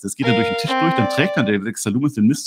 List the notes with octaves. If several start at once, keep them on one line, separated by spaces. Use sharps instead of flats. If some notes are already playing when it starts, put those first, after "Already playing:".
A#4 F5
C4
D5